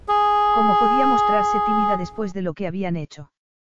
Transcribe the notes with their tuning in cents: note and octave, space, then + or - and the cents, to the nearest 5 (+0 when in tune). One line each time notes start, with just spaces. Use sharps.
G#4 +0